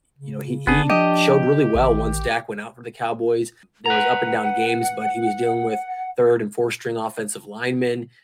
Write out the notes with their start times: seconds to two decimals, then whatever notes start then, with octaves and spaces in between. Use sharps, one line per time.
0.18 C#3
0.67 F#1 B3 D4 G#4
0.90 F3 G4 D#5
1.75 A1 D#3
3.86 B4 F#5 A#5